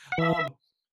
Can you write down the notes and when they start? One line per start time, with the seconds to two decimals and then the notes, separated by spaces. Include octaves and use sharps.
0.12 F#5
0.18 E3 E5